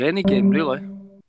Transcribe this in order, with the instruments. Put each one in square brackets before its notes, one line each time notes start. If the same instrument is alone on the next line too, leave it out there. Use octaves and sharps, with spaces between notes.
[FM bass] G3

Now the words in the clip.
any game really.